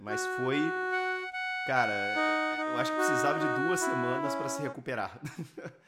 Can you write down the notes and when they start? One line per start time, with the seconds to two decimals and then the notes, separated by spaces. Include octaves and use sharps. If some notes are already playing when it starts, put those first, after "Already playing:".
0.09 F#4
0.51 F#4
0.92 F#5
1.33 F#5
1.75 F#5
2.16 D#4
2.57 D#4
2.98 F#4
3.40 F#4
3.81 E4
4.23 C#4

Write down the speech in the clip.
Mas foi, cara, eu acho que precisava de duas semanas para se recuperar.